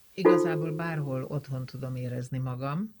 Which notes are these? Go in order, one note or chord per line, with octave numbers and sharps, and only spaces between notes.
D#4 F4 F#4 A4 C5